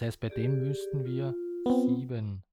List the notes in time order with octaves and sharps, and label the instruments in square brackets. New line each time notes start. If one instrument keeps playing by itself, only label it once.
[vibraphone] G4 G#4 D5
F4
[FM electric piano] B3 C4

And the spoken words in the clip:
heißt, bei dem müssten wir sieben